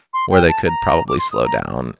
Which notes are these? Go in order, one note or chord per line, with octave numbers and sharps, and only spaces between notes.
C6
G5
A5
A#5
D6
C6
D#6
A#5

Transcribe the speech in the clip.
where they could probably slow down?